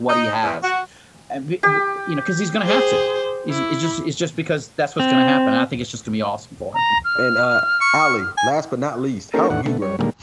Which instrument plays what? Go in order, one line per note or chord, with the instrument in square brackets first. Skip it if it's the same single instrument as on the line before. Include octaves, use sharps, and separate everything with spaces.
[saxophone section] D#4
E2
F#4
[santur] G4
[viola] G#4 C5
E4
[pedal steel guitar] C4
[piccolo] A#5
F6
[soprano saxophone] C#6
G#5
[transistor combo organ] A#3 C#4 D#4 G4 A4 A#4
E2 A2 D#3 D4 F#5
B2 D3 A3
G3 C#5
A#2 D3 D#3 G3 G#3 A#3